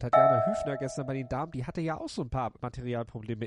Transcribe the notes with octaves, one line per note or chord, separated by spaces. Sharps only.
D#5 E5 F#5 G#5 E6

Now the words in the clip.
Tatjana Hüfner gestern bei den Damen, die hatte ja auch so ein paar Materialprobleme.